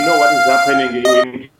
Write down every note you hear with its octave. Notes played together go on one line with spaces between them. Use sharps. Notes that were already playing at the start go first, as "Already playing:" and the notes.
Already playing: F5
D#5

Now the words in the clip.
know what is happening in